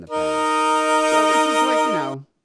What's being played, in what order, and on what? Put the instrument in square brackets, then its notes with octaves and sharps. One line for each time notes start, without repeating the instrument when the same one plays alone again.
[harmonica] D#4 A#4 D#5